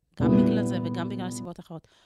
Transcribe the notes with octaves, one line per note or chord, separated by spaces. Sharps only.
A#2 G3 B3 E4